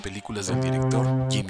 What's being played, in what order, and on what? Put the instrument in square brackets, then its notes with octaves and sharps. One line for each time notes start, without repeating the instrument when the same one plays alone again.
[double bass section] C3